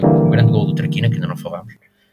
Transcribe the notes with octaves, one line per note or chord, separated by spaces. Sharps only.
D3 E3 G3 A#3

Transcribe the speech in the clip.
o grande gol do Traquina, que ainda não falámos,